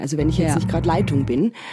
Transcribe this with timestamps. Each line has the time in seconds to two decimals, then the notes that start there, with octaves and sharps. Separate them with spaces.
0.20 B1 E3
0.48 A2
0.60 F#3
0.74 B1 D3
0.83 E3
0.92 F#3
1.00 A2 G#3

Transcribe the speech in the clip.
Also wenn ich jetzt ja. nicht gerade Leitung bin,